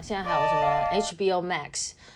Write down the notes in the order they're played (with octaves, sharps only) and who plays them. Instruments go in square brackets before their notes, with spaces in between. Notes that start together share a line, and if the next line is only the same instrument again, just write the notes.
[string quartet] D5 D#5 A5
[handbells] F5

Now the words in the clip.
现在还有什么 HBO Max，